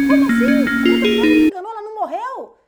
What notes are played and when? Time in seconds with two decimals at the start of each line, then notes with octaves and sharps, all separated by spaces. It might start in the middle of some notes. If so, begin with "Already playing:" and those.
Already playing: C#4
0.10 C#4
0.29 A#3
0.48 C#4
0.67 A#3
0.85 F4
1.05 G#4
1.23 D#4